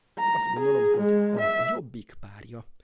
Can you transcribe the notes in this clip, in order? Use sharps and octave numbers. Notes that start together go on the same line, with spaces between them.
A#5
G#4
G#3
E5